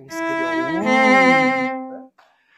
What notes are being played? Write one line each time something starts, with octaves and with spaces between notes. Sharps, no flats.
E4
C4